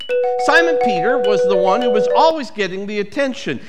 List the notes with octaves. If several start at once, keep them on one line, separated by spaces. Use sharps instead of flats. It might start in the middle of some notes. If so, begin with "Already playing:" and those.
F#7
B4 E7
F#5
F#5
B4
B4
F#5
F#5
B4
B4 F#7
B4
D5
F#5
B4 F#7
B4
D5